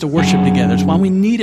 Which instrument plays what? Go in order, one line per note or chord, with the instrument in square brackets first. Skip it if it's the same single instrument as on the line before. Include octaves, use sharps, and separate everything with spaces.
[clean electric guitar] F#2 D3 F#3 G#4 F#5 G#5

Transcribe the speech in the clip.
to worship together. It's why we need